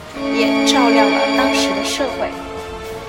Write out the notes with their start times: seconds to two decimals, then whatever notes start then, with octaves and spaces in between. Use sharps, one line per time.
0.16 A3 C#4 C#5 C#6 D7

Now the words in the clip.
也照亮了当时的社会。